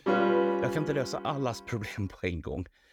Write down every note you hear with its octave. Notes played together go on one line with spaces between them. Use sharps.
G3 C#4 F4 B4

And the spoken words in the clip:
Jag kan inte lösa allas problem på en gång.